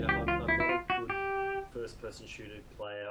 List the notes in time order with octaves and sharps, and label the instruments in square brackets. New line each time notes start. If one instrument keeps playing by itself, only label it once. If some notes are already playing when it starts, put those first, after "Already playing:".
Already playing: [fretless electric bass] C#2 C#3 E3
[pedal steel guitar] G4
F4
E4
E4
F4
F#4
G4